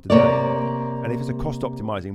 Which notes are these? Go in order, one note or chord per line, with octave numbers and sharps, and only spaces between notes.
C3 A#3 C#5 D5